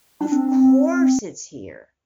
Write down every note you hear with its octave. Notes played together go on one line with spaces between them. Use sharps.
D4
C4